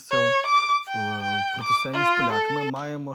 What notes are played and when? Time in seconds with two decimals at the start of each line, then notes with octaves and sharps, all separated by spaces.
0.11 C#5
0.46 D6
0.88 G5
1.23 G5
1.63 D6
1.94 F4
2.33 A4